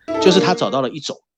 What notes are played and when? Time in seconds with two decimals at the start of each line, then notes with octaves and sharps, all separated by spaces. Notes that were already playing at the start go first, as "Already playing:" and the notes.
0.08 E4
0.14 A4
0.21 D#4
0.27 D4
0.34 A#3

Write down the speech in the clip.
就是他找到了一种。